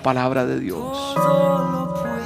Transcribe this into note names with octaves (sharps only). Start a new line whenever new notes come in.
D#3 F3 C#5 D5 B5 D#6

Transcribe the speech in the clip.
palabra de Dios